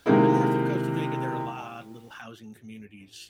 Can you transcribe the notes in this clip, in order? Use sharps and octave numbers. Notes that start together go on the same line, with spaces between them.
C3 D#3 G#3 A#3 D#4 E4